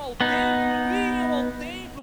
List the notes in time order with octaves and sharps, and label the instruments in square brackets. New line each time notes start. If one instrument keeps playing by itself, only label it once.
[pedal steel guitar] B3 D#4